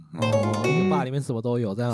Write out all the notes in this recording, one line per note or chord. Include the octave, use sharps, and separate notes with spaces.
C5
C#5
F4
F4
F#4